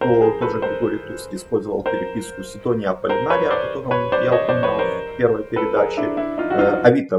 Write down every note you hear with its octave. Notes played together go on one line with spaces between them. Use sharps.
A#4 C5
G#4 A#4
A4 B4
A#4 C5
A#4 C5
A#4 C5
B4 C#5
C5 D5
B4 C#5
C5 D5
C#5 D#5
C5 D5
B4 C#5
A#4 C5
A4 B4
G#4 A#4
D4 E4
D4 E4
D#4 F4
F#4
D#4 F4